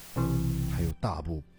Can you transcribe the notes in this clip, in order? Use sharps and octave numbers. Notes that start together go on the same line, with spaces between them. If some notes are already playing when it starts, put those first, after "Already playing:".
B1 C3 E3